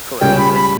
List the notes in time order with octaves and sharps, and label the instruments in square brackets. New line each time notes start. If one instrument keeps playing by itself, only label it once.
[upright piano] C#2 C#3 G3 C#4 [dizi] G5
[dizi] B5
B5